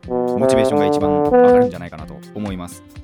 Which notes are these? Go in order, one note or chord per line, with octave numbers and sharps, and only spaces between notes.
B2
C3
D3
D3
B3